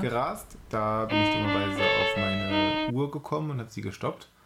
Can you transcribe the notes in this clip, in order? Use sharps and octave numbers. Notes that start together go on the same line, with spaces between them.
D#4
D4
A4 C#5
E5
D#4